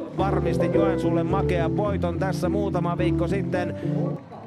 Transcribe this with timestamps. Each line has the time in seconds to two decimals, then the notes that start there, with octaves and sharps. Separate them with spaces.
0.18 D2 F4
0.32 G4
0.46 C3 F3 B4
0.60 C5
0.74 C2 B4
1.03 C3 E3
1.30 D2 A4
1.58 C3 E3
1.86 F2 F4
2.15 D3 F3
2.42 E2
2.69 D3 F3
2.98 D2 E4
3.26 C3 F3
3.53 G2 D4
3.83 D3 F3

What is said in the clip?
varmisti Joensuulle makea voiton tässä muutama viikko sitten